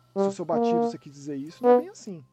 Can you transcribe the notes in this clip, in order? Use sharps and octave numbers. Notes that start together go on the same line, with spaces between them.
G3
A#3
B3